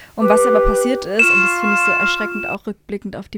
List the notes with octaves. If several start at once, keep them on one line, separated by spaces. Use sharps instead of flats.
G4 B4 D6
F4 C#6 F6 E7